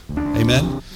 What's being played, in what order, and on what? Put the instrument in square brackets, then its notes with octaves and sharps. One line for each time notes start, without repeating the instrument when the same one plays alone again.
[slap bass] D2
D4
D2
D2
C3